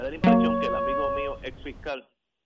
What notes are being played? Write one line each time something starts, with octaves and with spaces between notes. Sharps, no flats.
F#3 A#3 C#5